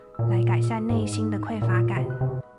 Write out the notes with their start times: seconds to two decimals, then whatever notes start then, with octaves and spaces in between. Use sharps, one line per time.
0.19 A#2
0.90 G#2
1.62 A#2
1.96 C3
2.21 C3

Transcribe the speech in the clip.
来改善内心的匮乏感，